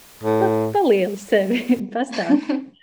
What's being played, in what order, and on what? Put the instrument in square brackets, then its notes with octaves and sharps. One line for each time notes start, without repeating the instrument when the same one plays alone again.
[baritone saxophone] A2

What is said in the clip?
pa, palieli sevi, pastāsti